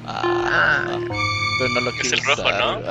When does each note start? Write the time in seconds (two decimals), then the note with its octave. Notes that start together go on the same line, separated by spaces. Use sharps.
0.23 F4
1.10 G#2 D6 C#7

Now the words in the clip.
Ah, Ah, pero no lo Es quiero el rojo, usar, ¿no?